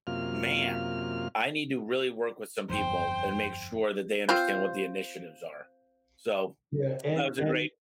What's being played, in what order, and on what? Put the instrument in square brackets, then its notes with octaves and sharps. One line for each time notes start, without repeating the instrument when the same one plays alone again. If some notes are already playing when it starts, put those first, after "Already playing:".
[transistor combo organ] F#2 C3 A#3 F4 F6
[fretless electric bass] G1 F2 [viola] C5 G5
[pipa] C4 F4 C5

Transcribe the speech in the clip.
man, I need to really work with some people and make sure that they understand what the initiatives are. So yeah, and, that was a great